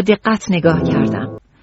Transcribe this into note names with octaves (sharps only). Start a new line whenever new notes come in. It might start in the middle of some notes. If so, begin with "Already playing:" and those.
F2
E2
C3
A2